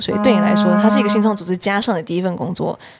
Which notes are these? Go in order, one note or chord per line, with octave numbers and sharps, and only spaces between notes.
G#3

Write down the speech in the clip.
所以对你来说，它是一个新创组织加上你第一份工作，